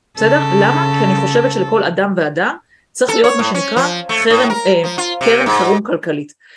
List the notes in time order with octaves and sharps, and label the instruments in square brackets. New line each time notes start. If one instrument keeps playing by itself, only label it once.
[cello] C#3 A4
[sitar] A4
C#5
A2
C#4
F3
A3
A2
A#4
F3
F4
C3
G#2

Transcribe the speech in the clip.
בסדר? למה? כי אני חושבת שלכל אדם ואדם צריך להיות מה שנקרא חרם, אה, קרן חירום כלכלית.